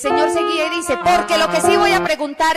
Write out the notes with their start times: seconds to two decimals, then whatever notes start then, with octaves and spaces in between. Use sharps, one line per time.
0.05 G#4
0.10 F4 A4
0.35 G#4
0.61 F4
0.86 F4
1.03 F3
1.12 G#3
1.30 G#3
1.47 F3
1.63 G#3 F4
1.80 E5
1.89 F3